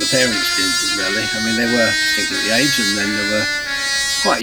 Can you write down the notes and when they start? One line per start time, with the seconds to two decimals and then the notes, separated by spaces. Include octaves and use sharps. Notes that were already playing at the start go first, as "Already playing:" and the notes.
Already playing: E4
0.32 F4
0.99 F#4
1.65 D#4
2.32 C#4
2.99 D4
3.66 C#4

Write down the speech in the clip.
the parents do, really. I mean, they were just thinking of the age, and then they were quite